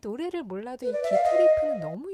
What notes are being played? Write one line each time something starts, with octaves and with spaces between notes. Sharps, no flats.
B4
D5
E5
F5
D#5